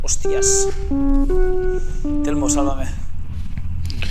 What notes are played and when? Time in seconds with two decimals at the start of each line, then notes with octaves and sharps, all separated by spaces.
0.25 G4
0.91 C#4
1.30 F#4
2.05 D4